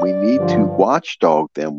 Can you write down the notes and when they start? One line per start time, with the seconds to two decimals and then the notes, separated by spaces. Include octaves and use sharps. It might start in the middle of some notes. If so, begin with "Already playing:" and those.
Already playing: D5
0.35 G2 D3 F3